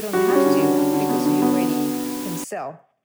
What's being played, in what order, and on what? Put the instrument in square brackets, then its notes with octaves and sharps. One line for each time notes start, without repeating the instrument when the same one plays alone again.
[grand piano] G3 F#4
G3
C#4
D3
D3
D3
D3
B3
D3
B3